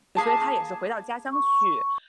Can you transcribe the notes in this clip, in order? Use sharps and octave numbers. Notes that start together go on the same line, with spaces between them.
A#3 G#4 A5
C#6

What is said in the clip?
所以他也是回到家乡去